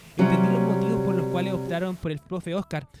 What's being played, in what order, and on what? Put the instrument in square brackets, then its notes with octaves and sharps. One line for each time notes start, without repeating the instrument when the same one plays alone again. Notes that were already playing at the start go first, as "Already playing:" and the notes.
[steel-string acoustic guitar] C3 F#3 G3 C#4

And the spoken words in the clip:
Entendí los motivos por los cuales optaron por el profe Oscar.